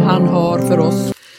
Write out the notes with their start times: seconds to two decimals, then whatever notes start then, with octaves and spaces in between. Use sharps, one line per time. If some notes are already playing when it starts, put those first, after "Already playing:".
Already playing: D3 F3 G#3 C4
0.46 B2 G3 C4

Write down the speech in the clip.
han har för oss.